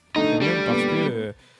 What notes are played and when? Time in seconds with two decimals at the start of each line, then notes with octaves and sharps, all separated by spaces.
0.16 D2 D3 D#4
0.41 G3
0.68 A#2 D3 B3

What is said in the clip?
premium parce que euh,